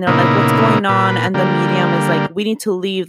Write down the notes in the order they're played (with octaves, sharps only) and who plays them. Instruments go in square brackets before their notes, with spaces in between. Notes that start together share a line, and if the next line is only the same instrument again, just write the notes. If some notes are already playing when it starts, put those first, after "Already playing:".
[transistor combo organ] A#2 C#3 A#3 B3 D#4 E4
A#2 B4
D3 G3 A#3